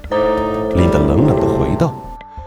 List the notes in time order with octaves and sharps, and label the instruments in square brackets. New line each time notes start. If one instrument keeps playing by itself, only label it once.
[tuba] A2 [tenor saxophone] D#4 [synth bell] C5 A#5 D6
[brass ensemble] F#1 C2 [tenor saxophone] G3
[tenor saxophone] C3